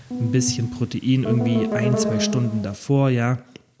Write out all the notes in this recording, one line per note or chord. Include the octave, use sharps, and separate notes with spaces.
B3
A3
B3
A3
G#3
G#3
A3
G#3